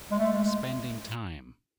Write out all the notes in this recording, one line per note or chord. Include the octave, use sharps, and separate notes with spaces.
G#3
A3
G#3